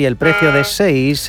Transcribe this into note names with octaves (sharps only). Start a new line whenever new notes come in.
E3 G#3 F6